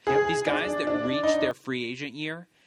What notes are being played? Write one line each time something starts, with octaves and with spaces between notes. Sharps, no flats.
G#4
D4
D4
D#4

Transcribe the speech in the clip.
Yep. These guys that reach their free agent year